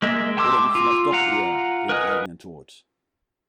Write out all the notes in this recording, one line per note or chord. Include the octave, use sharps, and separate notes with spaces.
G#3 A#3 E5
G5 A5 C6 D6 E6
F4
F4 F5 F#5 A#5
A#4 B4 D#5 G#5